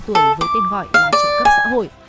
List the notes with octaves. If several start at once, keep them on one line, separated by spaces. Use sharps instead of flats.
A4
D6
F5
D5
G#5